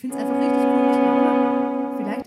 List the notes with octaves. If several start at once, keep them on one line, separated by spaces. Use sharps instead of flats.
B3 C#4